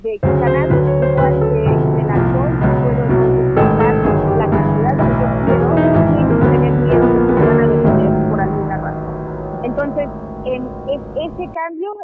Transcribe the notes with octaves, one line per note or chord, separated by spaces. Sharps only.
D2 C#3 F#3 C5
C5
D2 D3 F#3 B4
C#5
C5
D2 C#3 F#3 B4
A4
E1 D2 C3 F3 A4
C2 A#2 F3
C#2 B2 F#3
C2 B2 F#3
A1 G#2 D#3 A4
A4
G1 F#2 D#3 F#3 G#4
G4
G1 G2 E3 G#4
B1 A2 E3
E2 B2 F#3 A#4
G#4
E4
D#4
E4
G#1 G#2 E3 E4
C4
A#3
D2 D3 F#3 B3
A#1 A#2 F3 A#3
B3
A#3
B3
D#2 D3 F#3 A#3
A1 G#2 D#3 F#3 A3